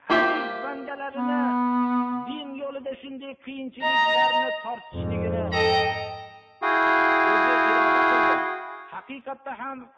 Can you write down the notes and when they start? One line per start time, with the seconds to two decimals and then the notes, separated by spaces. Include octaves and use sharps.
0.10 A#3 F4 G4 C5 E5
1.16 B3
3.82 D#5 A#5
4.93 F2 G#2
5.52 A4 D#5 G5 A#5
6.62 E4 F#4 G#4 F5 G5 D#6